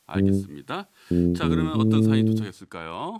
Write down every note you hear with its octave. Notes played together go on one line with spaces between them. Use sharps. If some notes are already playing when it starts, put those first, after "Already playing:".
G2
F2
E2
A2